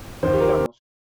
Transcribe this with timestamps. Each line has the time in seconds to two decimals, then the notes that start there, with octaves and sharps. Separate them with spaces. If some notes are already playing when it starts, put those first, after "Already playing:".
0.23 D#2 D#3 C5
0.33 G4
0.41 A#4